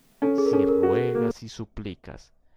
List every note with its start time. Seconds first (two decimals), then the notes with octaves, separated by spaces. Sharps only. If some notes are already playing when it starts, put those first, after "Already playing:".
0.22 C#4 A4
0.38 G#4
0.46 A#4
0.53 C#4 A4
0.68 A#4
0.83 F#4
1.15 A#3